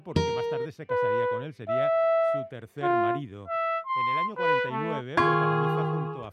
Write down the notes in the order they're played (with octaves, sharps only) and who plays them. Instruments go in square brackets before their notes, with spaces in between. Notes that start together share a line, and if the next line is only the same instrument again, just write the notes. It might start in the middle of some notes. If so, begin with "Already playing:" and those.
[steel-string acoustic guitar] A#4
[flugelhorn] B4
E5
F4
[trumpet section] E5
C6
B4
A3
[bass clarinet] D#3 [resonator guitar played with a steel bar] F4 [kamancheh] G#4 [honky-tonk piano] C#6 G#6